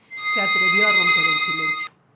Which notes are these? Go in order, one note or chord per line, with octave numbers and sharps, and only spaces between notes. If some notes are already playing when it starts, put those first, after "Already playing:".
D#6 C7